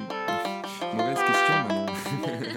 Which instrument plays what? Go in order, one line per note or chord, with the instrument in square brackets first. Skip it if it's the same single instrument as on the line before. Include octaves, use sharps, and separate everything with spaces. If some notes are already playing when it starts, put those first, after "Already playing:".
Already playing: [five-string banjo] C4
[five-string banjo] G3 [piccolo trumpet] A4
[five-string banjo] F4
G3
G3
F3
F4
[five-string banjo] B3 [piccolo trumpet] G4
[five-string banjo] F4
G3
E4
G3
G3
E3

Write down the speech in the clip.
mauvaise question, Manon.